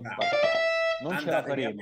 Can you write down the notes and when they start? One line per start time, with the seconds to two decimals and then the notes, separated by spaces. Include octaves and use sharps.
0.22 F5
0.33 D5
0.44 E5
0.55 E5